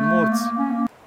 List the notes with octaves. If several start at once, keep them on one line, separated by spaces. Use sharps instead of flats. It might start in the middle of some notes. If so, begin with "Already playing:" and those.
Already playing: A3
A#3
A#3
C#4
A#3